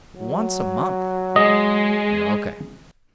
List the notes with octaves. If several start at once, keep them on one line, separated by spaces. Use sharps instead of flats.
F#3
G#3 G#4 D#5